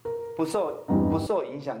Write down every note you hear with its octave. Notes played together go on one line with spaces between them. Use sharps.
A#4
E2 G2 G3 C4 D#4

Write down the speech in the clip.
不受不受影响？